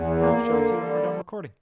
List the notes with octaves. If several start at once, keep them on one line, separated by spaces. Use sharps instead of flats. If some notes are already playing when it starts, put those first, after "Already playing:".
Already playing: E2
A#3
D3
G3